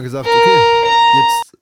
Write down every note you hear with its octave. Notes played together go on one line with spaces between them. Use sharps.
A#4
A#5